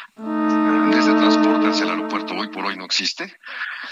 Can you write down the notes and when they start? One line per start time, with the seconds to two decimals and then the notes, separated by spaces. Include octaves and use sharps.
0.23 A3 D#4